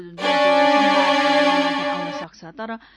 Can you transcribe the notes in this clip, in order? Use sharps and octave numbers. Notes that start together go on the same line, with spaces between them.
C#4 D4 D5